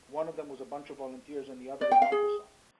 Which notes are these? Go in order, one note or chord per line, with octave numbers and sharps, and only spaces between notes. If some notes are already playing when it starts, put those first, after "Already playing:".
D5
G5
F5
G#4